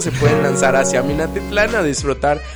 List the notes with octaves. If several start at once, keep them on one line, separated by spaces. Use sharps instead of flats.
C#3 F#3 A#3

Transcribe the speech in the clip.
se pueden lanzar hacia Minatitlán a disfrutar